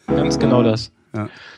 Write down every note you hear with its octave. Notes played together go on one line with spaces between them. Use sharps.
C#2 C#3 E3 B3 E4
A#2 A#3 C#4 E4